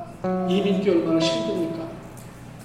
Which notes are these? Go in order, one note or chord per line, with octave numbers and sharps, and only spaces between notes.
F#3
E4